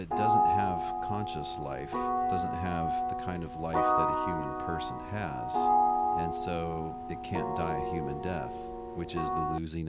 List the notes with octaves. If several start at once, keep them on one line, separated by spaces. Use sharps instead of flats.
G#3 B3 F4 G#4
B3 F#4 B4
D#4 F#4 B4 D#5
B3 F4 G#4
F#3 A#3 F4 A#4
B3 F#4 B4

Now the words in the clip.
it doesn't have conscious life, it doesn't have the kind of life that a human person has. And so it can't die a human death, which is the losing